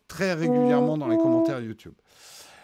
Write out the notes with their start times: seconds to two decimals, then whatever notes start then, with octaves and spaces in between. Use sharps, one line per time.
0.44 B3
1.06 E4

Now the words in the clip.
très régulièrement dans les commentaires YouTube.